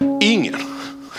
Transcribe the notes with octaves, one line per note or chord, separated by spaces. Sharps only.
C#4